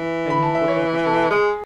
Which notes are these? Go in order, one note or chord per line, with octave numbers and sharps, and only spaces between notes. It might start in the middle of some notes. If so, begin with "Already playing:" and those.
Already playing: E3
B5
A5
E5
C#5
A4
G#3 G#4